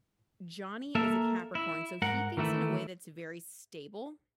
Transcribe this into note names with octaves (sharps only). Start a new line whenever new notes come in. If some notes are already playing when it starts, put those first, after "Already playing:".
A#3 A4 A#4 E5
E4
G#2 A#4 F#5
D#3 E3 A3 E4